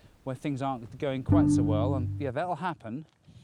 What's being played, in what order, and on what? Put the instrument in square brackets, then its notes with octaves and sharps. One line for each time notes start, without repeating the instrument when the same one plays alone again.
[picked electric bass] G1 D4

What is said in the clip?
where things aren't going quite so well, and yeah, that'll happen.